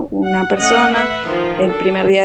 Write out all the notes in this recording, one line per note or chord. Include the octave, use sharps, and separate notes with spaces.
F#5
A3 C#4 D#5 F#5
B4 E5 F#5
D#3 F3 F4
D4 A4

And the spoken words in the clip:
una persona, el primer día